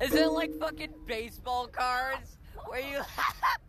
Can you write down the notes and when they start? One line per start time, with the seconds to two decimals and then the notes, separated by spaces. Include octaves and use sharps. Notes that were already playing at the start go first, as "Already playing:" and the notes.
0.11 D4 D#4 A#4 C5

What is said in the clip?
Is it like fucking baseball cards where you?